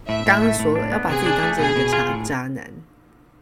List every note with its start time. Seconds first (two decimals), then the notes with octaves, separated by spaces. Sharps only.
0.09 A2 E5
0.26 A2
0.42 A3
0.60 A2
0.76 D4
0.92 B3
1.09 C3 G#4
1.26 D4
1.42 A3
1.59 B2 G#4
1.76 B2
1.93 F4
2.09 A2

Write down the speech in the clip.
刚刚说了，要把自己当成一个渣渣男。